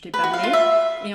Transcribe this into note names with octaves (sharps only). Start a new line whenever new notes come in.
B4
F#4
F5
F4
E5